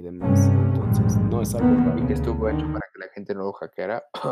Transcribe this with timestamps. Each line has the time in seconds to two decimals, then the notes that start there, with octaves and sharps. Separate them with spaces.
0.22 G2 C3 A3 C#4
0.81 A#1 F2 G#2 D#3 G3 G#3
1.56 E2 B2 D#3 A#3 B3
1.98 D2 C#3
2.43 D3 D#3